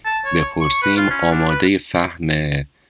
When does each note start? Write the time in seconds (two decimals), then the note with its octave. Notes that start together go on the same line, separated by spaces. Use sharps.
0.05 A5
0.25 C#5
0.61 C#6
0.82 B4
0.97 F4
1.10 C#4
1.32 D4
1.49 B4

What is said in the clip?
بپرسیم آماده فهم